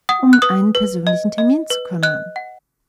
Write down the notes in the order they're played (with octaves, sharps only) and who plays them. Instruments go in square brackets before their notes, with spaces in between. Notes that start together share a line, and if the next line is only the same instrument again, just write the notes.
[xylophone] F#5 D#6
F#6
B4 D#6
B4
D#5
D#5
B4
D#5 F#6
F#5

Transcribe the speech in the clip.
um einen persönlichen Termin zu kümmern.